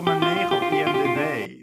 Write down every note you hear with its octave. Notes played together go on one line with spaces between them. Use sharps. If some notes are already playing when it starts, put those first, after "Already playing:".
G4
F4
F4
G4
F4
G4
F4
G4
F4
D4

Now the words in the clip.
9,9 op IMDb.